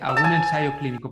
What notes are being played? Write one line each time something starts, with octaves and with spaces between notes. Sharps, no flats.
E6
A5
G#5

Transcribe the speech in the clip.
algún ensayo clínico.